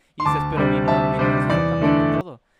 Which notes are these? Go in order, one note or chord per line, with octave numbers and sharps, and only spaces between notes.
C6
D2 A5 D6
C3 G3 D4
D2 E5 A5
C3 G3 D4 C5
E2 D5
D3 A3 D4